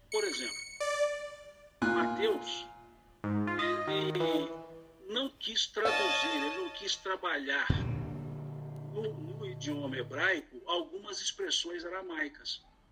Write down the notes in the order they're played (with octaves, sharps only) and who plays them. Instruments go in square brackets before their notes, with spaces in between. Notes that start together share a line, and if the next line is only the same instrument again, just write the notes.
[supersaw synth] C#7
D5
[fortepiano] A#2 F4 G#5 F#6
[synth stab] G#2
F4
D#5
D#3
E3
[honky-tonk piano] C#5 F6 [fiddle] D#5 A5
[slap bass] A#2 D3 F#3 G3